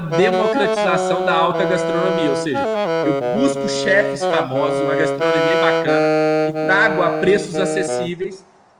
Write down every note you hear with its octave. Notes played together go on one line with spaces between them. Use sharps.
E3
F#3
F#3
A3
C#4
A3
G#3
F#3
E3
C#4
A3
G#3
E3
C#3
B2
C#3
C#3
F#3
E3
C#3
E3
D#3
D#3
D#3
B2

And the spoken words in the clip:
democratização da alta gastronomia, ou seja, eu busco chefes famosos, uma gastronomia bacana e trago a preços acessíveis,